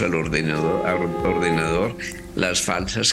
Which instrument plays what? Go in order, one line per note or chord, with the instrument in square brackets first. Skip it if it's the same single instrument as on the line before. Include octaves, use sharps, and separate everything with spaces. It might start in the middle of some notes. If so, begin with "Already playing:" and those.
Already playing: [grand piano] F3
[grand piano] F#3 [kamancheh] G#4
[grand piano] F3
F3
[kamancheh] G#4